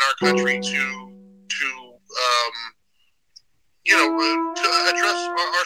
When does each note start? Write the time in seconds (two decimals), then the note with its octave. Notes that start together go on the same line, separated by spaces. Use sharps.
0.21 G3 F#4 B4
3.88 E4
4.51 F4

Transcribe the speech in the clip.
our country to to um, you know uh, to address our, our